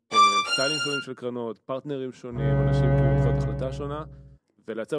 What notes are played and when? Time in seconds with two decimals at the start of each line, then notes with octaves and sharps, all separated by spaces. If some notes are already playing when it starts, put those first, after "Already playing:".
0.12 D6
0.47 F6
2.34 B1 C#3